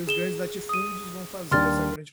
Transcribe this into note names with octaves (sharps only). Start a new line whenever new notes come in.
G#4 E7 G7
D#6 D#7
D#2 G3 D4 C6 F6 A6